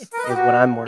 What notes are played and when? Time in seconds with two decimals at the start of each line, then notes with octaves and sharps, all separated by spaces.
0.13 A#4
0.18 B4
0.24 D#5
0.29 G4
0.35 F#4